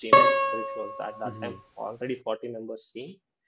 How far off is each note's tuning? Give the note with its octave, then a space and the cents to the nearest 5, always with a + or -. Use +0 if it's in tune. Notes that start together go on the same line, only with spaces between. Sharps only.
C#5 -25